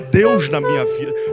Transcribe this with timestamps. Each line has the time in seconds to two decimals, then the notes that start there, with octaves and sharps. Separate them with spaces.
0.24 C#5
0.63 B4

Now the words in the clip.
Deus na minha vida.